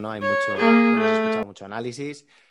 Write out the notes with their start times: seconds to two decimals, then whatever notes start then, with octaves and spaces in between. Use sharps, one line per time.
0.22 C#5
0.58 A#3 G#4
0.97 A3